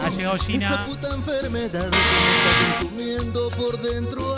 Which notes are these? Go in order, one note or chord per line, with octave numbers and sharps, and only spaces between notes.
A#3 G#4